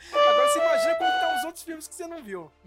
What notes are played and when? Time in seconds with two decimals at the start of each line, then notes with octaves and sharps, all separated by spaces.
0.14 D5
0.57 E5
1.02 F#5